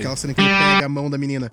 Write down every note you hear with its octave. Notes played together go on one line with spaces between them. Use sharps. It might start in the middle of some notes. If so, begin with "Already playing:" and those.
G3